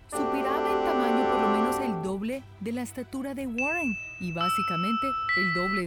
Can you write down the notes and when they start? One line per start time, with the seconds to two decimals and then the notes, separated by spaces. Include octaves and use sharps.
0.13 A3 C4 D4 F#4 G4 A4
3.58 E7
4.41 E6
5.29 B6